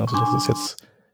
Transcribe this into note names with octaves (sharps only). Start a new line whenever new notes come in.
C#6
D4 C6 D6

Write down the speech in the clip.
Also das ist jetzt